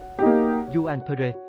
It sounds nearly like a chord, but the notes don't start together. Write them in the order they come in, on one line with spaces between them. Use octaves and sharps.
G4 D#4 A#3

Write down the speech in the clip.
Yuan Pere,